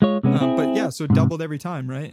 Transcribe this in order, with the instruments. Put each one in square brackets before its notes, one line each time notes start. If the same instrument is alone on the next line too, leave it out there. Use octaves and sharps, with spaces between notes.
[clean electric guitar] G#3 F4 C#5
C3 G#3 B3 C#4
C4 E4 G#4
G#2 C3